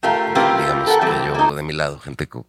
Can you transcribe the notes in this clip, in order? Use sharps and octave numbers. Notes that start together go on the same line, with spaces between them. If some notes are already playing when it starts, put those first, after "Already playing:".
A3 F4 G4 A#4 F5
C4 E4 F4 G4 A#4 B4
A4 A#4 F#5
E3 G3 C4
A#3 D#4